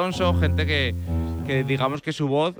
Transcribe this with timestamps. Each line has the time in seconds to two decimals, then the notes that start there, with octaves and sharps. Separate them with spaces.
0.11 F2
1.06 E2
1.43 C#3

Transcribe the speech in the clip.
Alonso, gente que, que digamos que su voz.